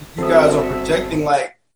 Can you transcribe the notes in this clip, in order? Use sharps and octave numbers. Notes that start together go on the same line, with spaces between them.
G1 C4 F#4 A4 E5 D#6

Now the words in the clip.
you guys are projecting like